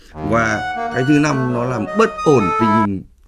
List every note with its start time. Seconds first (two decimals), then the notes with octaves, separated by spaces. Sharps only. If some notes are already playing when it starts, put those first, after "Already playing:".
0.12 D#2
0.44 F#5
0.76 A#3
0.92 F#6
1.28 A3
1.48 F#3
1.87 D#5
2.18 D#6
2.39 A4
2.61 E4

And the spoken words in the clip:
Và cái thứ năm nó làm bất ổn tình hình